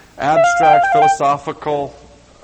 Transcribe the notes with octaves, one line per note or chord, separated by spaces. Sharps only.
E5
F5
G5
F5
G5
F5
G5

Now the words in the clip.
abstract philosophical